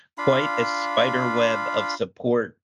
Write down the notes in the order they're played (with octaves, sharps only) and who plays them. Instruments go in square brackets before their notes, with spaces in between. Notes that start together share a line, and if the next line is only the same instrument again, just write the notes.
[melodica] D4 F4 F5 B5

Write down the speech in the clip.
Quite a spider web of support.